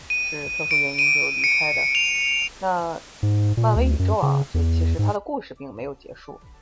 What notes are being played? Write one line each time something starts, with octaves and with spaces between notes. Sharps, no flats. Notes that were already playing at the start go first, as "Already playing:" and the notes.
D#7
D7
D#7
C#7
F7
G#2
A#2
D2
F#2
C#3
E2
G#2